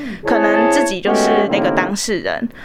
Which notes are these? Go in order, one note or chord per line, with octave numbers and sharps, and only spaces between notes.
C4 E4 G#4 C#5 A5
G#3 A3 B3 C#4 F#4 G4
D#2 A2 C#3 A#3 C4